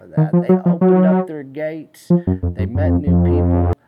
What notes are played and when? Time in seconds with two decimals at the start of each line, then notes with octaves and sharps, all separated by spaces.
0.17 D#3
0.33 F3
0.49 F#3
0.66 F3
0.81 F#3
2.10 F3
2.27 F#2
2.43 F2
2.59 F#2
2.75 F#2
2.86 F2
3.07 F2